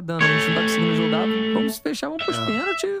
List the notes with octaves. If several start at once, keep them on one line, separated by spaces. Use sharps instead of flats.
A3 C#4 C#5
E5